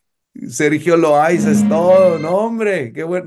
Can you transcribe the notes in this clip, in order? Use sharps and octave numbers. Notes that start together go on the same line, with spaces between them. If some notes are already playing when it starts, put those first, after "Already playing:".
G#2 C#3 G#3 A#3
C5 C7